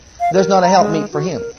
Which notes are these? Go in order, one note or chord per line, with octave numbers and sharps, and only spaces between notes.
F5
A#4
A#5
G#3
F#4
A#4